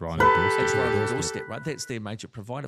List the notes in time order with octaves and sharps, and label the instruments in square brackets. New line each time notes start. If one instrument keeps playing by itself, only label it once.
[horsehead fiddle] G4 A4 [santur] B4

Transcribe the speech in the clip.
right on their doorstep. It's right on the doorstep, right? That's their major provider.